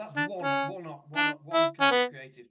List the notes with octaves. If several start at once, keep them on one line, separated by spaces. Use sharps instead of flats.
D4
C#4
D4
E4
C#4
B3